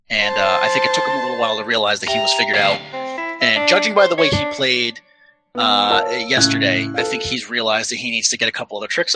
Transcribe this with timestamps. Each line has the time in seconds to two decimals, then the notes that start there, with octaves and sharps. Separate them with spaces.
0.21 C5 A5
2.08 G4 E5 G5 A#5
2.55 D2 F5
2.93 C4
3.18 E4
3.41 E5
3.56 D4
3.97 C5
4.18 C#5
4.33 D4
5.55 B3
5.90 A#4 C#5 F5 A5 E6
6.37 A2 C#3 F#6 G#6
6.94 A4 F5